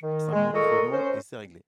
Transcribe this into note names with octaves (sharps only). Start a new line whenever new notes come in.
D#3
G#3
A#2 A4 A#4 D#5 C#6
C#4 C5